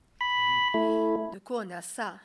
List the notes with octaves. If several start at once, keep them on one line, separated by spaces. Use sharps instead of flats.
B5
A3 E4